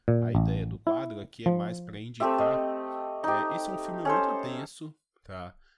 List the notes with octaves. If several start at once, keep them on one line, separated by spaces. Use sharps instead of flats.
A#2
A1
E4
F3
A3 C4 G4 E5
D#5
D#4 G4
C#4 A4 C5